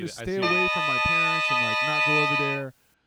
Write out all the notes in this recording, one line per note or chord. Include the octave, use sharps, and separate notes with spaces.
D#5 A5 B5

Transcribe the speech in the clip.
to that- stay away you- from my parents and like not go over there,